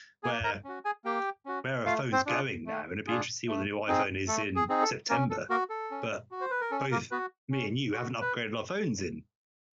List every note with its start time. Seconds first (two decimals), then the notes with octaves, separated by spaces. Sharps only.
0.23 A#3 G#4 G#5
0.44 A#4 A#5
0.64 C#4 F#4
0.85 G#4 G#5
1.05 A#3 G4 G5
1.46 C#4 F#4
1.85 A3 F4 F5
2.12 C4 C5
2.26 D4 F4 G#4
2.66 A3
3.07 D4 F4 G#4
3.48 A3
3.88 C4 D#4 G#4
4.28 A3 A4
4.56 G#4
4.69 C4 D#4 G#4
4.82 A4
5.10 A#3 C#4 A#4
5.30 A4
5.50 A#3 F#4 A#4
5.70 A4
5.91 C#4
6.31 F#4
6.41 C5
6.51 B4
6.61 A#4
6.71 C#4 A4
6.91 A#3 A#4
7.11 B3 F#4 B4
7.52 C#4
7.93 F#4
8.21 B4